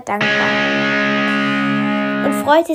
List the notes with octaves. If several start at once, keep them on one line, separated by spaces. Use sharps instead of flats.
G#3 C#4